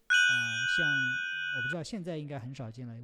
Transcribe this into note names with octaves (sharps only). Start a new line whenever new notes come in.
F#6 G6 D#7 F#7